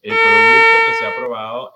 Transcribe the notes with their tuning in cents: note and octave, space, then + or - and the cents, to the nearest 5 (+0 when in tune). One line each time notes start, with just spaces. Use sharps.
A#4 -45